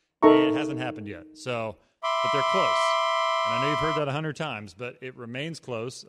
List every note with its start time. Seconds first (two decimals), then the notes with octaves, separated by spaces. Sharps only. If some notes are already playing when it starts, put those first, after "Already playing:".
0.23 D#4 A4 A#4 E5 A#5 C#6
2.03 E5 B5 C6 D6